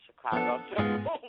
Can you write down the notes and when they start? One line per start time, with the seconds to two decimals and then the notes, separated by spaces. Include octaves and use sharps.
0.32 F3 B3 D4 A4
0.78 G#2 G#3 B3 F4 G#4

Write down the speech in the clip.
Chicago. So